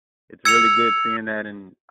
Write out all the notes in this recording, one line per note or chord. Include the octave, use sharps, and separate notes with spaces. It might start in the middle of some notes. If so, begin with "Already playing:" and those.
E6 G#6 C#7 F7